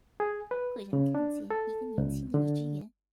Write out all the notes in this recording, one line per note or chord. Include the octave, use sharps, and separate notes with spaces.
G#4
B4
C#3
D4
A4
C#2
D3